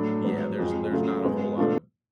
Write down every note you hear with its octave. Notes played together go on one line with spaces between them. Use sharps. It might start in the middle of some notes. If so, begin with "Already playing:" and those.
Already playing: A2 F#3 A3 D4
G#2 F#3 B3
F2 F3 G#3
C#3 F#3 A3 F4
G#2 G#3 B3
B2 A3 D4 F4